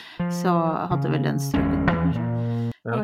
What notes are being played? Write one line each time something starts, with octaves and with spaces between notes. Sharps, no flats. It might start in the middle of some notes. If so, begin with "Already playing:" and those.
F3
C#3
G1 E2 G#3 C#4
E2 E3 F3
A#2